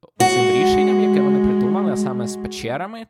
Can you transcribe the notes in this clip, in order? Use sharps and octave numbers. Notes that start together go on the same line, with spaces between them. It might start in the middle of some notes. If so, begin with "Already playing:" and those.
G#3 F#4